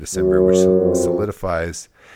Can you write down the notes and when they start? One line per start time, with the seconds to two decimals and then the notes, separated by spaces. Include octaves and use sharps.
0.15 F#2
0.79 F2